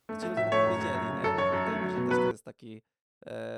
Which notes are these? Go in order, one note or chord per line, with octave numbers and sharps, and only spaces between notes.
A3
A3
A2 E5
A3 C#5
F#2
F#2
F#2
C#3
F#2 A4
F#2 C#5
F#2
A3
F#3
B2
F#3 B4